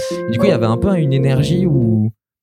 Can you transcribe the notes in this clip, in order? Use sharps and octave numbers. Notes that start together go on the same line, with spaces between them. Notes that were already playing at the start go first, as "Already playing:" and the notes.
Already playing: C5
F3
A#2
C#5
F3 C5
A#3
F3
F3
A#3
C#2
F3
F3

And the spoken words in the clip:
Et du coup, il y avait un peu une énergie où